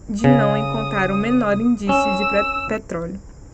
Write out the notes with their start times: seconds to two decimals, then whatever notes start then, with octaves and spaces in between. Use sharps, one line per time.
0.24 C#3 D#6
1.89 C#4 E6